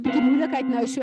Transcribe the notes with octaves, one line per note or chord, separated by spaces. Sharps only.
C4 B4 F5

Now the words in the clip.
'n bietjie moeilikheid nou so